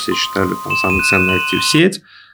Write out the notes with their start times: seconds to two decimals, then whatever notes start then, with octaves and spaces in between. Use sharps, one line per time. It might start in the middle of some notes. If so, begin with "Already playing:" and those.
Already playing: D#6
0.12 C6
0.41 C6
0.70 C6 E7
0.90 D#7
0.99 F#6 E7
1.09 D#7
1.29 C6 F#7
1.49 G7
1.58 C6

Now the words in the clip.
все считали там самый ценный актив– сеть.